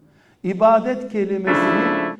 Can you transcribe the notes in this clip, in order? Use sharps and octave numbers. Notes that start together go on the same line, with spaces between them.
C#3 F3 A3 D4 E4